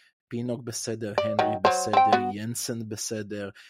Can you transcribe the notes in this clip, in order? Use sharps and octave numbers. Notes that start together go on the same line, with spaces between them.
D5
D#3 F#3
F#3 C5
C4 G5
B3 F#4